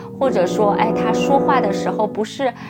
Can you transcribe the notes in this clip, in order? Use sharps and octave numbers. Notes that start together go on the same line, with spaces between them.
E2 F3 F#3 B3 D4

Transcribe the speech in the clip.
或者说，哎，他说话的时候不是